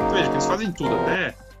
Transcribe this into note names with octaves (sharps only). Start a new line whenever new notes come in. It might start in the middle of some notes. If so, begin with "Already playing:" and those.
Already playing: C#3 F#3 A#3 D#4
E2 C3 F3 A#4